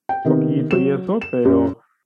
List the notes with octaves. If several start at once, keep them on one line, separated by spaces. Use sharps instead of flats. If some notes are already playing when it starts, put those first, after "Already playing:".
G5
C3 D#3 B3
F#3 E7
E7
F#2 G4